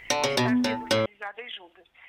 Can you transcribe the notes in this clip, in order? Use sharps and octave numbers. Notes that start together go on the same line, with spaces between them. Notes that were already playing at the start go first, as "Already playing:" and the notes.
D3
C#3
B2
A2
A2